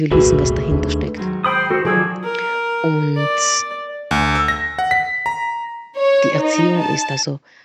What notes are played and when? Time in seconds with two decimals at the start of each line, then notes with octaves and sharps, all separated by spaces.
0.11 E1 C2 A#2 A3 F#4 G#4 B4
0.71 D#2 D4
1.17 G#2 D#3 F#3
1.44 C5 G5 B5 D#6
1.70 F#4 A4
1.85 D#3 F3 F#3 G#4 D5 E6
2.24 A#4
3.17 D5
4.11 D2
4.35 E6
4.48 A#6
4.79 F#5
4.91 B6
5.26 A#5
5.96 C#5
6.39 D#4
6.79 A5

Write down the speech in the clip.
will wissen, was dahinter steckt. Und die Erziehung ist also